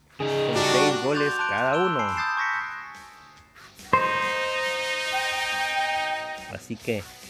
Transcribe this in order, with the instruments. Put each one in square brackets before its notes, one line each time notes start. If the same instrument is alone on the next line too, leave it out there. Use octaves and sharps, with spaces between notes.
[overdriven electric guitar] C#3 D#4 [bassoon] G#4
[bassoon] G3 [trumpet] D4 [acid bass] F#4
[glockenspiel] C6 D6 F#6 G6 A6 F7
A5 C6 F#6 D7
E6 D7 E7 G7
G#5 A5 B5 C7 D7
D#6 F#6 G6 A6 C7 E7
C#6 G#6 A#6 B6 C#7
[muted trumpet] D#4 [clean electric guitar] C5
[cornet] G5